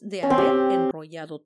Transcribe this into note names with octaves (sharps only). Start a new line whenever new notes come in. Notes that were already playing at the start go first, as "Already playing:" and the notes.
C#4
C4
G4